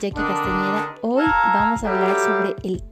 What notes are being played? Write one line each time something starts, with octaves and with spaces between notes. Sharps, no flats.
D3 D#3 D4
A4 F5 G#5 A#5
F#3 G3 A3 G4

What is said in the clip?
Jackie Castañeda. Hoy vamos a hablar sobre el